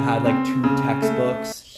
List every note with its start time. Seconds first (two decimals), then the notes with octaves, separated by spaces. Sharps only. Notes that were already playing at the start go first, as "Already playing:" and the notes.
Already playing: C#3
0.25 C4
0.64 C#3
1.02 A3